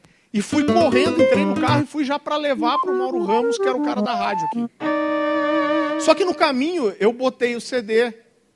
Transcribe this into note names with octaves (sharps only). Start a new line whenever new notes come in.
D4
A3
B3
F#4
B3
C5
G3
D#4
B2
D#4
C6
F#4
F4
A5
A#4
G4
D4
G#3
F5
A5
A#3
D#4 D5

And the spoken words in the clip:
e fui correndo, entrei no carro e fui já para levar para o Mauro Ramos, que era o cara da rádio aqui. Só que no caminho eu botei o CD